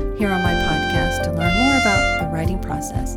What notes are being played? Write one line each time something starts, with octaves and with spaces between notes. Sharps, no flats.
G5
F5